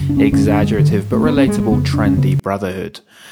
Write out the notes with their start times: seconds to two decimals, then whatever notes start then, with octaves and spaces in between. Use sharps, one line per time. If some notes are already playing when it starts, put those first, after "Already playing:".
Already playing: F#2 C#3
0.09 D4
0.17 C#4
0.32 F#2 D3 C#4
0.48 D4
0.62 G#3
0.78 G#2 D3
0.90 F3
1.13 A3
1.24 G#2 B3
1.37 C#4
1.47 G#3
1.60 G#3
1.71 F2 C#3 B3
1.94 D4
2.05 C#4
2.17 C#3 B3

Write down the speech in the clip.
exaggerative but relatable trendy brotherhood.